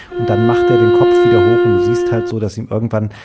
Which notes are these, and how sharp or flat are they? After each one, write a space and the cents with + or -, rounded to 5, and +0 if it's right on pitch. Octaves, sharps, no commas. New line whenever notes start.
F4 +20